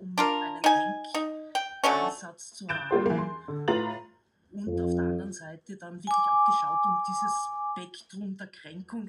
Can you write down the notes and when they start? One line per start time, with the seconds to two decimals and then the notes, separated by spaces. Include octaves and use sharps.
0.18 D4 F4 A#4
0.64 D#4 G#5
1.14 D#4
1.55 G5
1.84 D3 F#3 A3 C#4
2.69 F#6 G6 A6 D7 E7
2.91 G3 A#3 F4 C5
3.06 E3 A#3
3.18 C6
3.48 D3
3.68 A2 F4 B4 A#5 A6 F#7
4.67 F2
6.07 G#5 D6